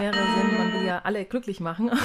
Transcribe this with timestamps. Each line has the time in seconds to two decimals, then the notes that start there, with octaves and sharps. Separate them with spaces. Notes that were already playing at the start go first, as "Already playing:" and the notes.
0.13 A3 A#3 D#4 A#5 E6 A#6 F#7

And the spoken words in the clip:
mehrere sind, man will ja alle glücklich machen.